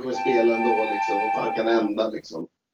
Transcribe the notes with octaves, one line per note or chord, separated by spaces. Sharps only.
G5 A5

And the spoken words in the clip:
kan väl spela ändå. Liksom. Vad fan kan hända liksom?